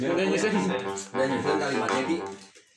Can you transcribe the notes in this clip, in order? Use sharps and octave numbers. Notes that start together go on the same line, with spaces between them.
G2
F#2
G2
F#2
G2
G2
G2
F#2
G2
A2
G2
F#2
G2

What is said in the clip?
Udah nyusun. Udah nyusun kalimatnya Ki